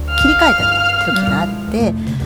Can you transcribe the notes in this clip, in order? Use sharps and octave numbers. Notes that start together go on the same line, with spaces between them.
F5 F6